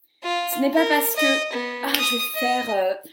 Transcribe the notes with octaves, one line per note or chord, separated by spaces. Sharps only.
F4
A#4
D#5
B3
D#6
D#5